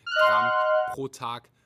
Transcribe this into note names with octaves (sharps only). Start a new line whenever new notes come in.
D#5 F#5 C6 F6 F#6